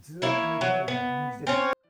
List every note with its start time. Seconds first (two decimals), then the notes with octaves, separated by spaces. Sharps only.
0.22 A#3 E4 C#5
0.61 F#3
0.88 B3
1.47 C4 C#4 C#5